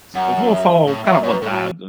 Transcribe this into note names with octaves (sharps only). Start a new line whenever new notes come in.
F#2 F#5
E5
A2
F#2 E5
F#2 C#5
B4
A2 A4
F#4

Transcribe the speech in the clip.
Eu vou falar um cara rodado,